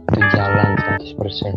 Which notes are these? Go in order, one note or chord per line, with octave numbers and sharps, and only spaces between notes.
G#4 D5
A4 A#4
D#4 A4 D#5